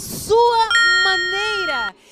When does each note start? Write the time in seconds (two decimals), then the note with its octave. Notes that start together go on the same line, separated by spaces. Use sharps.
0.71 F6 A#6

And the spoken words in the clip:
sua maneira.